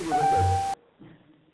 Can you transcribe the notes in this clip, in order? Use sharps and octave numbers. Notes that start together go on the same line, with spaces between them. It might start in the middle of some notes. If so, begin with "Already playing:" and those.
F#5
D3 G5
F#2